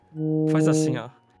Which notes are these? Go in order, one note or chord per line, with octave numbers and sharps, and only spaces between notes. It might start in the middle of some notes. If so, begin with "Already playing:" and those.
D#3